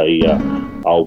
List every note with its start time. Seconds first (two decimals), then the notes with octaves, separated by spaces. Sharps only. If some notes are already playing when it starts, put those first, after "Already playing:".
0.21 A3
0.27 G#3
0.34 B3
0.40 C#4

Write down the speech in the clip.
aí a, ao